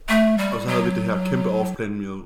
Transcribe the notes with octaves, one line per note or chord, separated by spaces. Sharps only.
A3
G3
F#3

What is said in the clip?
Og så havde vi det her kæmpe off-plan meal,